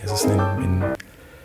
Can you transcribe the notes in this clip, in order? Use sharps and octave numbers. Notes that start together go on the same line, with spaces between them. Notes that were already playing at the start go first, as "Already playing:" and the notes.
G#4 C#5 F#5 A#5
C4 D#4 E4 G#4 A#4
C#5 G5 A5 D6 E6 G6
C3
C2 D5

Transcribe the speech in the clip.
Altså sådan en, en